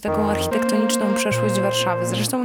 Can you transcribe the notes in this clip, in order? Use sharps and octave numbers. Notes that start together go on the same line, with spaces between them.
F2 D#3
A#3 C5
A#2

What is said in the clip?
taką architektoniczną przeszłość Warszawy. Zresztą